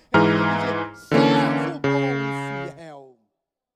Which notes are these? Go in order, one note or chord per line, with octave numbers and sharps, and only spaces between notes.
G#2 E3 G#4 A#5 F6
D3 E3 A#3 C#4
C#3